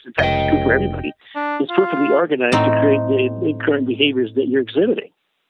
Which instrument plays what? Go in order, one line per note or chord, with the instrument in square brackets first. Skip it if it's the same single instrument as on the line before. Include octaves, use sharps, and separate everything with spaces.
[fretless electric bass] F1 [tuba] C#2 [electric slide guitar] D#5 G5
[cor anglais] D4
F4
[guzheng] A2 C4 D#4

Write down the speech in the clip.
in fact, it's true for everybody, is perfectly organized to create the, the current behaviors that you're exhibiting.